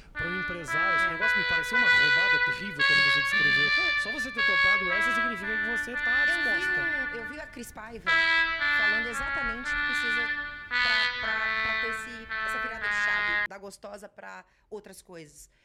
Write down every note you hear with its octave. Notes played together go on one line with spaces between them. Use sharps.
D4
E4
B4
B4
C#5
D5
C#5
E4
D4
D4
E4
D4
C#4
D4
B3
A3
A3
G#3